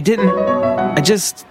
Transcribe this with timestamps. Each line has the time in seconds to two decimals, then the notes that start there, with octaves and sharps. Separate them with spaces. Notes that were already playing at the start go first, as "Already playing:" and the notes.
0.18 F#3 B4
0.27 C#5
0.33 F#3 D#5
0.47 B2 C#5
0.62 B2 E5
0.78 F#3 F#5
0.92 F#3